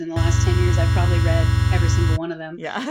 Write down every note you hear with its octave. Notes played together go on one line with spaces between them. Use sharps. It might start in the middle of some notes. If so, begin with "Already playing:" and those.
C2 F2 A2